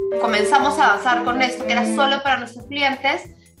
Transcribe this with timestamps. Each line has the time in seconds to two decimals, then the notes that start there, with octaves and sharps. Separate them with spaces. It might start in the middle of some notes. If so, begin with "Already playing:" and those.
Already playing: G4
0.12 A#3 D5
0.38 G4
0.61 G3 D#5
0.87 G#4
1.11 G#3 E4
1.36 D#5
1.61 A3 C5
1.86 E4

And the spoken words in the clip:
comenzamos a avanzar con esto, que era solo para nuestros clientes,